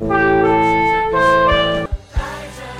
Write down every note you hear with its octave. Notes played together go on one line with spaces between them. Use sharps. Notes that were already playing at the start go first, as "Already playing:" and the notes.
Already playing: A2 E3
G4
A4
A2 E3 C5
D5